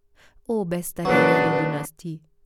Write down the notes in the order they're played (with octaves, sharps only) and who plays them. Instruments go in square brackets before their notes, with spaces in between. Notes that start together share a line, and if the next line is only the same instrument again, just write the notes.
[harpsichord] A#1 F#3 [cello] C#3 D4 [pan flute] B4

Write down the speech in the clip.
O Bester der Yadu-Dynastie,